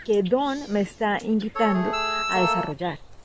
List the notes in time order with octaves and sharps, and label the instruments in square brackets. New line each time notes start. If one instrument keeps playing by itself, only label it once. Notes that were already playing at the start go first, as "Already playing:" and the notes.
[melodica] A4 C#5
A3 G#4
[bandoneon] E6
[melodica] A3 A#3 A4